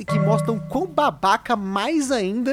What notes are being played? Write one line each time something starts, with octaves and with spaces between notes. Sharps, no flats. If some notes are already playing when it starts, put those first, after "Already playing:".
D#3 F#3 D5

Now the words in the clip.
e que mostram quão babaca mais ainda